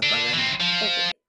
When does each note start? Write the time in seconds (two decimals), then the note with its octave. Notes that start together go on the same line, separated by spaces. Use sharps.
0.03 D4 A4
0.33 E3 C4
0.60 F3